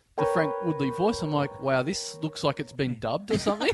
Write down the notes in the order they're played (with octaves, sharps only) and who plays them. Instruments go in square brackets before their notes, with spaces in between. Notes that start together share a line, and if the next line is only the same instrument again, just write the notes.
[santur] A#4 B4 C#5 G5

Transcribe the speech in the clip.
the Frank Woodley voice, I'm like, "Wow, this looks like it's been dubbed or something.